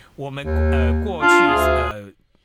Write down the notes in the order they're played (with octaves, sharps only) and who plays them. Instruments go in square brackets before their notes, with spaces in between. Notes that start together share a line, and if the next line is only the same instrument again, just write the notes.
[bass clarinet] D#2
[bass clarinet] D4 [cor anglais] F4
[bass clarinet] D2 [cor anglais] G#4